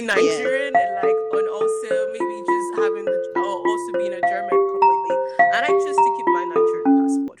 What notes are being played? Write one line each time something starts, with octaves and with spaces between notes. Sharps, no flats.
A4
C5
F5
A4
A4
A4
C5
F4
F4
A4
C5
F4
F4
C5
F5
G4
A#5
C5
F5
G4
A#5
F4
A4
C#4